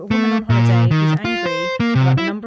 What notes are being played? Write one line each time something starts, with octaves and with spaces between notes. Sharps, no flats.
A3
A#2
D#3
F4
C5
A#3
C3
E4